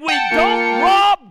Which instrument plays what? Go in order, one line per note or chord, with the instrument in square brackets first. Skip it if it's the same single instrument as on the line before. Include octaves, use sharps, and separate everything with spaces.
[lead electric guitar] F#5 [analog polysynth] G5 A5 [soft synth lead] C#7
[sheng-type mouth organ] A#3 [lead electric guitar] F4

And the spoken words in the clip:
we don't rob